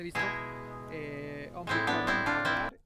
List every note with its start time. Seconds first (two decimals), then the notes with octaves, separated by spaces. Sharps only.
0.15 B2 G#3 E4 G#4
1.67 A2 G#3 C4 E4
1.87 B3 D4
2.07 C4 E4
2.26 D4 F4
2.45 C4 E4